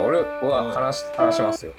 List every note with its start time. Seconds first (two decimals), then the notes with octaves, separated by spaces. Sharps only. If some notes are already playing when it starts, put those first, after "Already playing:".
Already playing: D4
1.20 E4